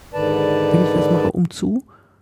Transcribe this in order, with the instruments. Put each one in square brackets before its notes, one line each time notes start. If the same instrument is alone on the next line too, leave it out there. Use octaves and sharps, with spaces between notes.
[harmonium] G#2 D3 D#3 B4 D5 A5